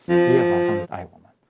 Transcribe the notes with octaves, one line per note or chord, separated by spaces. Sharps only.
F3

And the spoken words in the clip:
耶和华上帝爱我们。